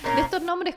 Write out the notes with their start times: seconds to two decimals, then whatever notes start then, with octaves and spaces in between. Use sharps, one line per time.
0.04 A#2 A#3 C#4 A#4